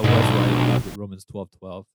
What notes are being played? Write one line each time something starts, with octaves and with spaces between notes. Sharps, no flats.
B1 G#2 D3 F3